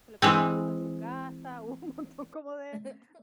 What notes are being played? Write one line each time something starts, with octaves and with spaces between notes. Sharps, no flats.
E3 G#3 C4